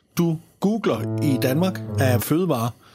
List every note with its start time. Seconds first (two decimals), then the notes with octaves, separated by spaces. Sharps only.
0.93 A2
1.86 G#2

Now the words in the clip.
du googler i Danmark af fødevarer,